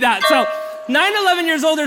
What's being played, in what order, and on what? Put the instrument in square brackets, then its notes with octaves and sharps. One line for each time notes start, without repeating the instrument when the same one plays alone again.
[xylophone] D#5 E5 C#6 D6 G6 C7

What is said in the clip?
that. So, 9, 11 years older.